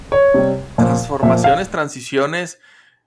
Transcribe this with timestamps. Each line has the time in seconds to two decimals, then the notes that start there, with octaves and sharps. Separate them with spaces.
0.12 C#5
0.34 C3 G3
0.78 A#2 F3
1.23 A#2 F3 E5
1.44 F5